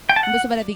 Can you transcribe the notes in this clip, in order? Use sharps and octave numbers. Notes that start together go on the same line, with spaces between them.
G5
A5
F#5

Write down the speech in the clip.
Un beso para ti.